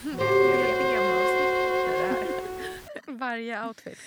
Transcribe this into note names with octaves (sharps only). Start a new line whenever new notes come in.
A2 F#4 G4 C5